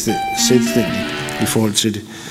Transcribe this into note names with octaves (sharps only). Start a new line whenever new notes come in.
G5
A#3
D4 E5
A#3 E5
D4 F#4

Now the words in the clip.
selvstændige i forhold til det.